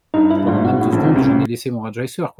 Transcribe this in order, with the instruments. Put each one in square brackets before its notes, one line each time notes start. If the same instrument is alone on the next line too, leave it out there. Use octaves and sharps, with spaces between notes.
[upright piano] G2 [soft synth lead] D#4
[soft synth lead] E4
[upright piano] G2
[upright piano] G#1 G#2 [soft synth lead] F4
[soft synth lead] F#4
[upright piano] A1 A2
A#1 A#2
C2 C3
C#2 C#3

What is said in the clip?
pendant même deux secondes, j'en ai laissé mon Racer.